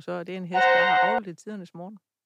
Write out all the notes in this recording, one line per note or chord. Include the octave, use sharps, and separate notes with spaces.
C5 F#5 A#5 A#6